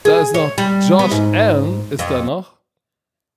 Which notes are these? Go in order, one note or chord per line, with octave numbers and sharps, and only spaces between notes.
G#4
C#5
G3
B3
G#2
F2